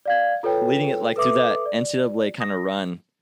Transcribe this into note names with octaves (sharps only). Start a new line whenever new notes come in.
D5 F5 G#6
F4 A4 B4 C#5 G5
A4 B4 E5 D6 D#6
D5
D#6 A#6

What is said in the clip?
leading it like through that NCAA kind of run,